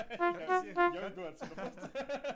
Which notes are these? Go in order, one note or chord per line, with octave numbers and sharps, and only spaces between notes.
F4
F#4
F4